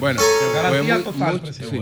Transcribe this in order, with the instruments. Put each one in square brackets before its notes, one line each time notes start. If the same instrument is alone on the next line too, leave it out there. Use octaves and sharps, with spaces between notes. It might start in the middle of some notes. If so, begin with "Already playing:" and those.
[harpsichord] C#4 A4 G#5 A#5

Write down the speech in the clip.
Bueno, Qué bueno. Garantía Pues muy- total, much- presidente.